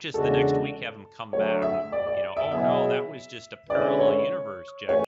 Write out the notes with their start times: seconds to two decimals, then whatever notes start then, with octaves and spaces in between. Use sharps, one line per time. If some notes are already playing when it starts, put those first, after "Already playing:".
0.14 E2 C#3 G#3 D4 F#4 A4
1.33 D3 F#3 A3 C#5
1.62 E5
1.92 D5
2.07 D5
2.37 E5
2.51 B2 F#3 B3 E4 G#4 E5
3.69 D3 G#3 C#4 E4 B4 D5
3.99 C#5
4.89 E3 A3 C#4 C#5